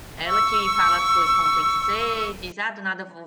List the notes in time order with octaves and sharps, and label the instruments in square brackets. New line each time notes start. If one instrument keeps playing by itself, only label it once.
[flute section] C#6 E6